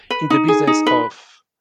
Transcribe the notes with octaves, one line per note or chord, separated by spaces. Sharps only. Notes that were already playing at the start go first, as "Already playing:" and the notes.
B4
D#4
G#4
D#4
B4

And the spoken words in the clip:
in the business of,